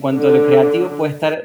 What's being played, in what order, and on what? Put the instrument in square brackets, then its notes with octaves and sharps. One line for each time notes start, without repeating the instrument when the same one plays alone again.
[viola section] D3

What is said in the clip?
cuanto a lo creativo puede estar